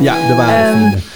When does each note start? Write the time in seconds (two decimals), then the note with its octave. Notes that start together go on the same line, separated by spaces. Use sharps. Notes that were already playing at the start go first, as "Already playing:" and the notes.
Already playing: E3
0.11 G#5
0.57 F#3 G#5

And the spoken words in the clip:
Ja, de ware um, vinden.